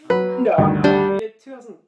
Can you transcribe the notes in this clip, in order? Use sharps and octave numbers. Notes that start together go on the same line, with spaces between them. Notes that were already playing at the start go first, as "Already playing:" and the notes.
F#3 B4
D2 G2 D#3
G3 D4